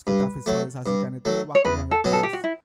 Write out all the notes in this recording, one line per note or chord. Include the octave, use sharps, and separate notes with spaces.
G2 B4
F#3 A3
G2
F#3 A3
C#5
E2 B4
A4
B2 F#3 C#4
A4
G4
F#4
E4